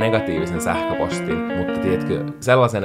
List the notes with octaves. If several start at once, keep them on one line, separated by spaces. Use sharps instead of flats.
E4
C#4
F3
A#3
E4
C#4
F3
A#3
C#4
A#3
D3